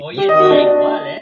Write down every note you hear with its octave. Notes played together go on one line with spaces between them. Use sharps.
G4
D#5
F#4
D4
D4